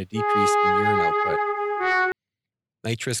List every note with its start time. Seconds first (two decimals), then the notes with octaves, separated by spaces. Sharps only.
0.13 G#4
1.54 G#4
1.78 F#4